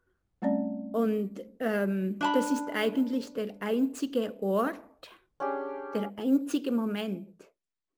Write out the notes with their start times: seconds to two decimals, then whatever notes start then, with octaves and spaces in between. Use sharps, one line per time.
0.42 G3 A3 C4 C#4 D5
2.21 D4 A5 B5
5.40 C#4 D4 G4 G#4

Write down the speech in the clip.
Und ähm, das ist eigentlich der einzige Ort, der einzige Moment,